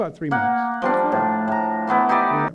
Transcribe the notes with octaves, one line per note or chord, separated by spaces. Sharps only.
A#3 F#5
F3 G3 D4
A2
A2 A#5
E3 A3 B3 E4
D#4 E4 G4 D5